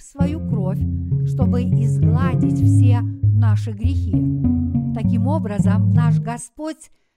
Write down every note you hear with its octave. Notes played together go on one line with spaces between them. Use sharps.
F2 F3
C#3
F2
C#3
F#2 F#3
C#3
F#2 D#3
F3
C#3
C#4
G#2
G#2
F2
C#3 C#4
F2 B3
C#3 A#3
G#2 F#3
F3
G#2 F#3
D#3